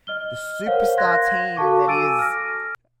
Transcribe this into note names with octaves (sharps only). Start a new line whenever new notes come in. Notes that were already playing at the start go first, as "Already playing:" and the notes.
D#5 F6 G7
A#4 C5 C#5 F5 F#5
F5 F#5 C6 F#6 G#6 A#6
F#4 A4 F5 A5 C#6 D6
G#5 D6 E6 A6 D7 D#7
F6 A#6